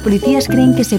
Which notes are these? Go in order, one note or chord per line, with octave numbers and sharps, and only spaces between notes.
G#4 C#5
C3 G#3 E4 G6
C3 E4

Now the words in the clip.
policías creen que se